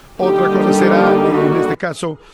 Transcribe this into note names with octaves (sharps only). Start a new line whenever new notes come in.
D3 G3 A#3 D#4 G4
F#4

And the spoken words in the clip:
otra cosa será, eh, en este caso,